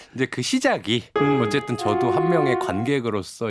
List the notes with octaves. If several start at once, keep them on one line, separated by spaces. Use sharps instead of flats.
G#4
F4 F#4